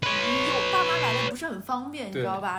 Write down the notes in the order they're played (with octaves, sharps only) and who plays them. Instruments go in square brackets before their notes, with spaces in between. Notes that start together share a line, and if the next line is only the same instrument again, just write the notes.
[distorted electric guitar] B4 C#5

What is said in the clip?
有爸妈来了不是很方便，你知道吧？